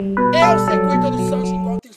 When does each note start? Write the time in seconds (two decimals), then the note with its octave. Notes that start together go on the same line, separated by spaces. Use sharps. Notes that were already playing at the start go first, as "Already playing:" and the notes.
Already playing: G3
0.17 B2 B4
0.42 G3 A4
0.68 F#3 A4
0.93 B2
1.19 F#3
1.44 F#3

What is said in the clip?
Eu sei que o Ítalo Santos, igual tem